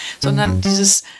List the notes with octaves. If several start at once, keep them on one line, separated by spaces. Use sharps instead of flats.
C#3
F#2
G3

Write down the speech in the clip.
sondern dieses,